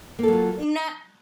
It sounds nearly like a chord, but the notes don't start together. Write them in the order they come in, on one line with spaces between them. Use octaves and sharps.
A#3 A4 F#3 F4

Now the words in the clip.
una